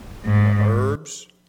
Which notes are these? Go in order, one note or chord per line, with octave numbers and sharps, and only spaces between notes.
G#2